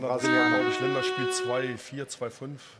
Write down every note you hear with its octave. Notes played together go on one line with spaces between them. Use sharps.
D#4
F#4